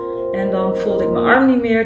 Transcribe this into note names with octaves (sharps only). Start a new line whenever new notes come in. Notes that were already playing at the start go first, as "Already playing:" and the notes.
Already playing: C4 F4 A#4
C3
D#3
C4
D#3
D#4
A#3 F4
A#2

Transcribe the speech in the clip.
en dan voelde ik mijn arm niet meer.